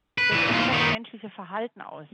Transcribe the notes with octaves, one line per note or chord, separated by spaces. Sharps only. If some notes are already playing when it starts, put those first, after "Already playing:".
B4
A#2 E3
D#2 F4
D#3 B3